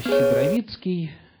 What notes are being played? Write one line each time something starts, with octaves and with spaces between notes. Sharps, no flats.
B3 G#4 C#5